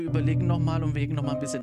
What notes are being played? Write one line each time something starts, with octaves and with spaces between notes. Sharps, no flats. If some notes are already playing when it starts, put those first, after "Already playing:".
F1 B2 D4
C4 D#5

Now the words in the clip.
überlegen noch mal und wägen noch mal ein bisschen